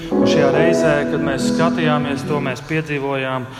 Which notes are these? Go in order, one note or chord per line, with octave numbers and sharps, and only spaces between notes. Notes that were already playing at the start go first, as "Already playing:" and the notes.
Already playing: E3
G#3 B3 C#4 F#4
C#5
E3 F#4 B4
B3 E4 G#4
E3 E4
B3
E3
G#3 B3
B2
B3
C#3
F#3 B3